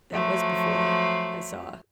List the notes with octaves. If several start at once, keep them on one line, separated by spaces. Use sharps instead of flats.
F3 F#3 A3